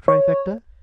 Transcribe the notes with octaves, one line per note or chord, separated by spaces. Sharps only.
C#5